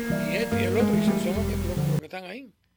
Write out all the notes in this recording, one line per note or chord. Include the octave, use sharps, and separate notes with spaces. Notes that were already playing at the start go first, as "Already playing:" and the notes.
Already playing: A#3
E3 G3
G2 A#3
G#3
E3 A3
G3
E1
D3 F3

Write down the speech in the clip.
y este y el otro, y son los que, lo, que están ahí.